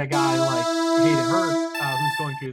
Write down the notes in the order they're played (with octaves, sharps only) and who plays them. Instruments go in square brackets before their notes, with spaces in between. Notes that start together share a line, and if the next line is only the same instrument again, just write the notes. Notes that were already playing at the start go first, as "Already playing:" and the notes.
[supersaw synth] E4
A5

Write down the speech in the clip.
a guy like Hayden Hurst, uh, who's going through